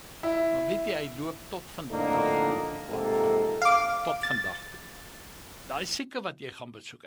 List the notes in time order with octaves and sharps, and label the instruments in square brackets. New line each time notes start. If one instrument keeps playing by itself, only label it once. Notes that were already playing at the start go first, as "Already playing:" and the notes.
[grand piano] E4
[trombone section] F2 A2 D3 A#3 D4 D#4
F2 G#2 C3 A#3 A4
[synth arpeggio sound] F5 D6
A6